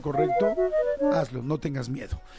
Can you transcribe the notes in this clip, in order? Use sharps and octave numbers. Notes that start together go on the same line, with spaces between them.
F#4 F5
F5
B4
E5
F#4 E5
D#5
B4
D5
D4 C#5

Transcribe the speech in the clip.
correcto, hazlo, no tengas miedo.